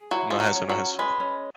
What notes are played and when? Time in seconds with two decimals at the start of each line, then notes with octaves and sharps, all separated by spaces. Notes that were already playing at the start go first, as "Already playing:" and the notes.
Already playing: G#4
0.11 F#3 E4
0.30 F3 G#4
0.40 F#3
0.55 C#4
0.69 F#3
0.76 C#4
0.99 G#3 B4
1.20 C#4